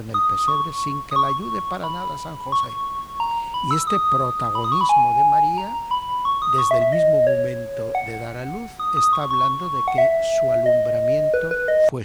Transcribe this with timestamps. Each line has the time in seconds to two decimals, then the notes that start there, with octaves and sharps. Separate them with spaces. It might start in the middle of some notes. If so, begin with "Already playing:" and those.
0.14 D#6
0.48 C#6
1.11 D#6
1.16 C#6
1.84 B5
2.52 C#6
3.20 A#5
3.54 B5
3.71 E6
3.87 D#6
4.55 B5
4.64 D#6
4.72 C#6
4.81 B5
4.89 G#5
5.58 A#5
5.91 B5
6.25 C#6
6.42 D#6
6.58 C#6
6.71 E5
6.82 E5
6.92 D#5
7.27 C#5
7.95 F#5
8.79 D#6
8.97 D#6
9.13 C#6
9.31 C#6
9.88 F#5
9.98 E5
10.66 D#5
11.34 B4
11.51 B4
11.68 D#5